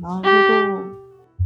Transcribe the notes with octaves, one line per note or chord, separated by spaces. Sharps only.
G4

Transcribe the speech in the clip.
なるほど。